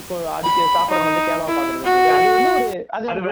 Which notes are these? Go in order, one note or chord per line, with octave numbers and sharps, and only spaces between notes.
B5
D#4
E4
F#4